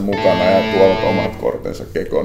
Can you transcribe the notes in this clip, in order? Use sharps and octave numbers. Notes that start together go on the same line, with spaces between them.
E4 A4